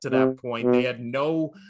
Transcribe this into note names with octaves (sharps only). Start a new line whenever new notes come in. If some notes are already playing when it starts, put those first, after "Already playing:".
C3
B2